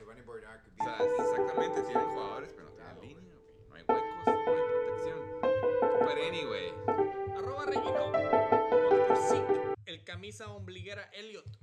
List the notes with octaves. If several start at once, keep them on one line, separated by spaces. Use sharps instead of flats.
A5
B4
A4
G4
A4
G4
A4
A4
A4
B4
C5
B4
A4
B4
A4
A4
G4
G4
A4
C5
D5
E5
A4
A4
B4
G4
A4
A4
G4